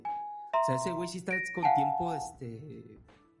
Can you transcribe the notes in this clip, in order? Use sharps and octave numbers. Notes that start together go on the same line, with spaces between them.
G#5
E5 A#5 C6
A#6 D7
F5 F#5 G#5 A5